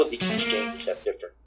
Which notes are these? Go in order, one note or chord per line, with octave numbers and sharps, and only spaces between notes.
F#3
A3
A#3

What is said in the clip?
of these exchanges have different